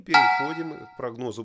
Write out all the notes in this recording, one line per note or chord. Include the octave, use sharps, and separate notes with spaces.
F#5 G#5 A#5 F6 B6